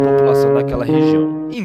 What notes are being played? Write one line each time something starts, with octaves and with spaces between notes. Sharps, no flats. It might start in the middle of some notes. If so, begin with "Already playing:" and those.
Already playing: C#3
D#3